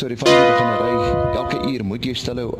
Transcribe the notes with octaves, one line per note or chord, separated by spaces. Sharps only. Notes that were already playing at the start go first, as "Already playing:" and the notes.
F4 B4 D#5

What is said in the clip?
storie van die beginnery, elke uur moet jy stilhou